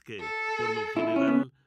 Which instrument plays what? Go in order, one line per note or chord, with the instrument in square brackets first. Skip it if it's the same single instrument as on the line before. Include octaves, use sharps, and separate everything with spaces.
[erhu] A4
[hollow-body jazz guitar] E4
C#4
B3